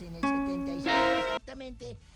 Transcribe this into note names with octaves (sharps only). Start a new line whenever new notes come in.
C#4
E4 A#4 C5 E5 F5 A#5